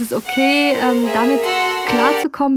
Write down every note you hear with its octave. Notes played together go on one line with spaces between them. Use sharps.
F#5
A#4 C5
A#3 G#4 E5
F#4 A4 F#5 C6 E6
D4 G4 A#4 D5 F#5 A5